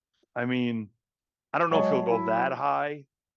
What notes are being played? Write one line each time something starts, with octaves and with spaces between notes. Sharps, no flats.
F#3 G#3 A5
E4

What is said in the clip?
I mean, I don't know if he'll go that high,